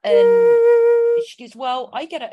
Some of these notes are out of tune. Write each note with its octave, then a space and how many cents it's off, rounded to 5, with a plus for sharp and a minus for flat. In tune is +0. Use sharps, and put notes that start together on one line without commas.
A#4 +10